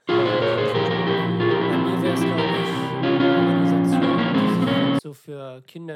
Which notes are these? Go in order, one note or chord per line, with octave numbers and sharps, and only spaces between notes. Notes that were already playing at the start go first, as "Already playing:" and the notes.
A#2 F3 F4 G#4
G#4 C5
A#4 C#5
G#4 C5
A#2 F3 G4 A#4
G4 A#4
E4 G4
A#2 F3 F4 G#4
G4 A#4
E4 G4
C4 E4
A#2 F3 E4 G4
E4 G4
G4 A#4
E4 G4
C3 E3
C#4 F4
C#4 F4
A#2 F3
C4
A#2 F3 A#3 C#4
A#3 C#4
G#3 C4
C4
C3 E3 A#3 C#4